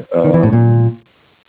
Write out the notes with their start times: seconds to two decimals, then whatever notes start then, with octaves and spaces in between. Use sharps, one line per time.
0.24 D#3
0.34 E3
0.43 A2
0.53 A#2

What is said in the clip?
ähm,